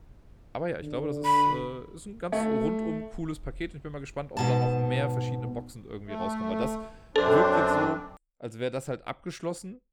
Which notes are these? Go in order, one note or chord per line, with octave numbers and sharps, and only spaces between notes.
D3
B5
A3
G#2 B2 A5
A3
F#2 C4 D4 A4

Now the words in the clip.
Aber ja, ich glaube, das ist, äh, ist ein ganz rundum cooles Paket. Ich bin mal gespannt, ob da noch mehr verschiedene Boxen irgendwie rauskommen, weil das wirkt jetzt so, als wäre das halt abgeschlossen.